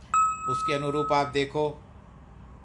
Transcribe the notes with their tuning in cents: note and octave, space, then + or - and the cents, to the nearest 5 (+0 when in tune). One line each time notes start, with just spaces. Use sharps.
E6 -45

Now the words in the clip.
उसके अनुरूप आप देखो।